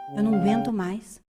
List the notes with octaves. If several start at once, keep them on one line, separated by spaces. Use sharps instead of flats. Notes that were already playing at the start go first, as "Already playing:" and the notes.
Already playing: G5
C#3
F5
G5